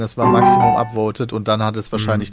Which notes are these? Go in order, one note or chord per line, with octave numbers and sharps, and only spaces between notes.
B2 G3 A5 C6
G5 B5
F#5 A5